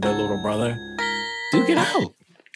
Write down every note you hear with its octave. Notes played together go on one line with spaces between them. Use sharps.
C#2 G#2 F#3 A4 G#6
A#4 A#6 B6 G7
F#3 C4 A#4
A#3 D4 B5